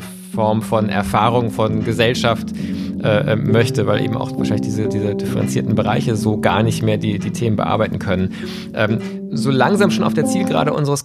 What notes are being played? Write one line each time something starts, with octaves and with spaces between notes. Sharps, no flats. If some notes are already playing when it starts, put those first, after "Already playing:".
Already playing: F#3
G2
G2
C4
E2
A3
F#1
D3
C3
C4
C2
G3
C3
D2
D2
E3
F#2
B3
F#1
F#3
G3
A2
A2
C4